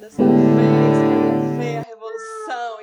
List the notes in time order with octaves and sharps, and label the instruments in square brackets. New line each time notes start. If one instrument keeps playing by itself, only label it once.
[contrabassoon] A2 [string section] D3 [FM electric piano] G#3 B3 G4